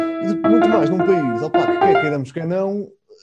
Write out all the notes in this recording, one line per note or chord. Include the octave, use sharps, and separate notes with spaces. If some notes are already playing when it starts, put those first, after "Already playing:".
Already playing: E4
E4
F4
E4
F4
F4
F4
G4
F5